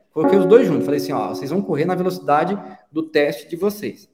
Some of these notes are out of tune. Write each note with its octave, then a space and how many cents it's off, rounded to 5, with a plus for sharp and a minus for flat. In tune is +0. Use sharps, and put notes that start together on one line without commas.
C#4 +20 F#4 -10